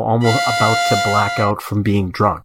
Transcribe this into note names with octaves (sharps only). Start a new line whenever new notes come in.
F5 B5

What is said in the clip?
almost about to black out from being drunk.